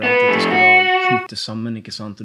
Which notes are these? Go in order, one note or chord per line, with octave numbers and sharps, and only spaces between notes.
B3 B4
F2 A3
F#4